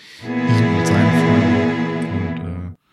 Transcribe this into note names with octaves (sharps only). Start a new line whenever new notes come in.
A#2 E3 B3 E4 G#4